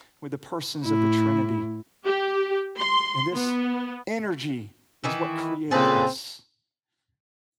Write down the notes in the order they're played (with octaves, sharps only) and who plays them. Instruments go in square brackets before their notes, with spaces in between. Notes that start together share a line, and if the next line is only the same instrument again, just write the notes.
[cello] A2 E4
[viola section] G4
C6
B3
[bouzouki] D#3 E3 E4
[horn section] A#2 C#3 C4 [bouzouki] G#4 A4 B4